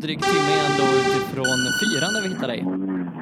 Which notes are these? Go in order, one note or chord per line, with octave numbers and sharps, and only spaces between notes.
G4
F#6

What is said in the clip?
dryg timme igen då utifrån fyran där vi hittar dig.